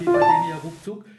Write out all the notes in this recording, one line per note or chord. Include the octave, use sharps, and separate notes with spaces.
F4
D5
A5
A#5